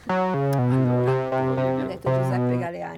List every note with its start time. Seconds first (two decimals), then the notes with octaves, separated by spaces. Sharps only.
0.09 F#3
0.34 C#3
0.58 B2
0.72 C3
0.84 B2
1.08 C3
1.32 C3
1.57 C3
2.06 C3
2.31 B2